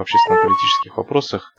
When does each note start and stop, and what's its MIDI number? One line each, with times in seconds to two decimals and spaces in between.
0.12 0.27 82
0.28 0.47 69
0.48 0.78 85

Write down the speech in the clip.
общественно-политических вопросах?